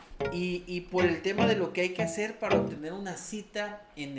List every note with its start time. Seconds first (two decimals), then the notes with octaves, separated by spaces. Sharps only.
0.21 C#3 A#4
0.98 F#4 G4 B4 C#5 B5
1.38 C2 B3 D4
1.99 E3
2.51 A2 C3 G3 A#3 D4 E4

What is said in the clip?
y, por el tema de lo que hay que hacer para obtener una cita en